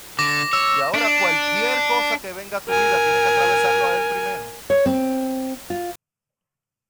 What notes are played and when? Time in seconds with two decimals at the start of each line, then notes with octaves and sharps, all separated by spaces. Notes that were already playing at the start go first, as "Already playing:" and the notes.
0.19 D3 D6 A#6
0.53 C#5 E6
0.94 D4
2.69 A#4 G#5
4.70 C#5
4.86 C4
5.70 F4